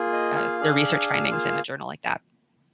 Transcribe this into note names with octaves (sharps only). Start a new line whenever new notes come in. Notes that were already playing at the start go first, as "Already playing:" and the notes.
Already playing: A#3 F4 G#4
D#5
F5
D4 G#4
A#3 F4 G#4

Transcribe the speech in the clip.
uh, their research findings in a journal like that